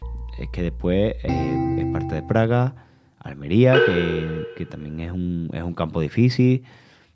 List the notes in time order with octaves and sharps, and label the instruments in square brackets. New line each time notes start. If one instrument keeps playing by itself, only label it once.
[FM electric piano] A#1
E2 C3 C4 E4 G5
[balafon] F#4 A4 A#4